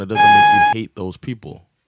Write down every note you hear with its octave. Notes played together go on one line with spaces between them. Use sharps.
G#5